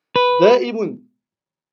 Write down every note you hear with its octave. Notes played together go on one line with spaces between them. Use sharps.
B4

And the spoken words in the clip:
Da'imun.